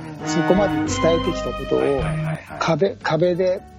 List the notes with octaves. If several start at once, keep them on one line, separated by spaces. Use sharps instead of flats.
D#3 F#5
G#2
G1 C4 B4 C6
D#5
D#3 E4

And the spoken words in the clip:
そこまで伝えてきたことを壁壁で